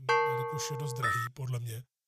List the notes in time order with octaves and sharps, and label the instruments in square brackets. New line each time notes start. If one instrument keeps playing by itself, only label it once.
[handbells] A#4 A5 C#6 G6 C7
D#6 E6 A6 A#6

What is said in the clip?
jelikož je dost drahý, podle mě,